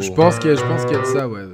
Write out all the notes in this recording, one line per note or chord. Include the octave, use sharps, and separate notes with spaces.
A#2
B2
C3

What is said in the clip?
Je pense qu'il y, a- je pense qu'il y a de ça, ouais.